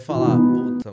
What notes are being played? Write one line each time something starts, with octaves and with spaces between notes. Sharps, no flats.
E3
B2
D#4
B3